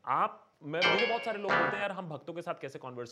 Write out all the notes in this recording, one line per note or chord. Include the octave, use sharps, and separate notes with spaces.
A1 G#2 G3 C5 F#5 G5
C#5
D2 C#3 G3 A#3 B3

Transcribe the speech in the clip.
aap मैं मुझे बहुत सारे लोग बोलते हैं यार हम भक्तों के साथ कैसे कॉन्वर्स